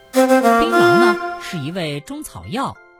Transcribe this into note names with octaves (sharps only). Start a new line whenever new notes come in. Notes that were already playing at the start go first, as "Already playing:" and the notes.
C4
C4
A#3
F4